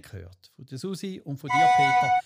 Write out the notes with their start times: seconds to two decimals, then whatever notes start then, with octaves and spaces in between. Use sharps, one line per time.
1.50 F#5 B5